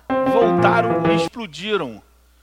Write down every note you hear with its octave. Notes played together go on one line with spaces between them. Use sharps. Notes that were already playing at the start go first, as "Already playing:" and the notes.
C4
C4
F3
A#2
F4
E3
E3